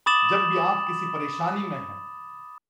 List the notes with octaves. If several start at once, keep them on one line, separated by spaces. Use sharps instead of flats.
B5 D6 D#6 A6 E7 F#7